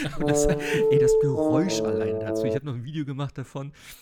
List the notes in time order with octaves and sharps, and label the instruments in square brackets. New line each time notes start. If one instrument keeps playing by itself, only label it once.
[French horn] D3
A4
D#3
A2
A2